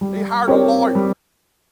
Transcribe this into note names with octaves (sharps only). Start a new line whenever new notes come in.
G3
C4 G4 A#4 C#5
G3